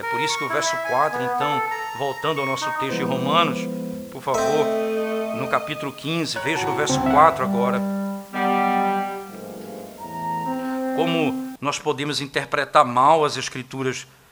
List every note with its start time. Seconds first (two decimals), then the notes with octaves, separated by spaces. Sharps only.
0.03 A#4
0.30 C#6
0.49 E4
0.66 E5
0.85 G#5
1.13 B3
1.40 A4
1.71 A#5
2.36 C#6
2.62 D#4
2.89 F3 G#3 B3 E4 B4 C5
4.34 A3 C4 D#5 E5
6.36 C#5 A#5 F#6
6.56 A2 F#4 A5 A#5
6.90 D2 G2 C4
7.06 E5 F#5
7.40 G3
8.34 D#3 F#3 G3 B3
9.28 G1 G#2 F3 A3 A#3 F5
9.99 E2 A2 A3 A#5
10.45 C4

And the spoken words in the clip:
É por isso que o verso 4, então, voltando ao nosso texto de Romanos, por favor, no capítulo 15, veja o verso 4 agora como nós podemos interpretar mal as Escrituras